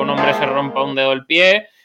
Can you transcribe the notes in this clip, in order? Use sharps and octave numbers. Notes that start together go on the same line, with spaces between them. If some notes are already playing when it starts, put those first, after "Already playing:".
Already playing: G#3 A#3
C3 F3 A3 C4